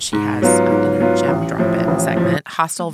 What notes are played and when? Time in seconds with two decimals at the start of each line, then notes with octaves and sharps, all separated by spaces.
0.13 G#2
0.42 F#3 B3 F4
0.71 G#2
1.00 F#3 B3 F4
1.29 A1
1.59 A2 F3
1.88 A1
2.16 A2 F3